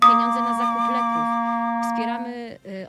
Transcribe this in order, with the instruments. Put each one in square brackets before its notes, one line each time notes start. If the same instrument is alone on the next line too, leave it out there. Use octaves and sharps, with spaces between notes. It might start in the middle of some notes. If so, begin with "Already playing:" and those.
[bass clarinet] A#3 [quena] D6 [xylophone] D#6